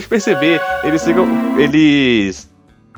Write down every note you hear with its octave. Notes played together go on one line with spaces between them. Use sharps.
C#5 F#5
A#3 C4 E4 E5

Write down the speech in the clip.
de perceber: eles ficam. Eles